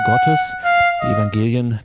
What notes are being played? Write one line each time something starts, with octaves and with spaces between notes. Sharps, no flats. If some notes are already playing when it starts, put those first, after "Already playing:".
Already playing: F#5
F5
D#5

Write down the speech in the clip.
Gottes. Die Evangelien